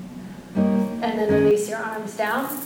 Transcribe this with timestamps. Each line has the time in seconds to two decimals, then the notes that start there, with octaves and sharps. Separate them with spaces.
0.55 G3 A#3 D#4 A#4 C#5
1.29 D#3 G#3 C#4 G#4 D#5